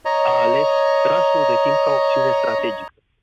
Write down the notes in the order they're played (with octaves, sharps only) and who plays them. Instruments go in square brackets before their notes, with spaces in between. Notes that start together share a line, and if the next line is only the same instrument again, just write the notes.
[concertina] C#5 D#5 A#5